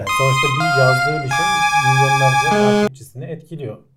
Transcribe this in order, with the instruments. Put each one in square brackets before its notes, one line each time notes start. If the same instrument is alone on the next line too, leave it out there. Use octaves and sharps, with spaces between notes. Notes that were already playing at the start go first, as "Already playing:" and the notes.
[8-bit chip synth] C6 D#6
F5
G#5 D6
G#3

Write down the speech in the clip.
Yani sonuçta bir yazdığı bir şey milyonlarca takipçisini etkiliyor.